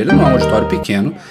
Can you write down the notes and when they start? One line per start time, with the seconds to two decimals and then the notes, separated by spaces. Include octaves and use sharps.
0.09 G3 G5
0.12 D#2 D#3
0.25 D#5
0.41 A#4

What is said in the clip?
Ele não é um auditório pequeno,